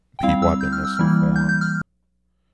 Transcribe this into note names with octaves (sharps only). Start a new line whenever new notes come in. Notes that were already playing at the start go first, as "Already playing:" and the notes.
G5
G3 C4 E4 F5
E6
G6
F6
E6
E3 G3 A#3 E4 F6
G6
G6
F6